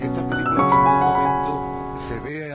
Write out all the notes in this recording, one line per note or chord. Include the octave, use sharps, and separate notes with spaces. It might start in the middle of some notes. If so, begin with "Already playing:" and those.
Already playing: B2 F#3 C#4
F#6
E6
C#3 F#3 C#4 C#6
B5
G#5
F#5
B5
G#5